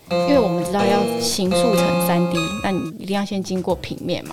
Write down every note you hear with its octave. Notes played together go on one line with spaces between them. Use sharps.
F3
A#2 E3
F3
F3 C#4
C#5 D#6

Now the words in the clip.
因为我们知道要形塑成三 D，那你一定要先经过平面嘛。